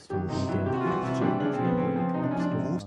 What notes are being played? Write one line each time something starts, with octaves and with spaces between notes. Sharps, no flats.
D#3 F#3 G4
C3 D#4
D#3 F#3 E4
C3 G4
F#4
F4
E3 G3 F#4
C3 E4
E3 G3 D4
C#3 D4
C4
F3
B3
C#3 C4
F3 C4
C3 D#4
D4
F3 C#4
D4
C3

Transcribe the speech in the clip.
Store, äh, der J Jailbreak App Store. Wo ist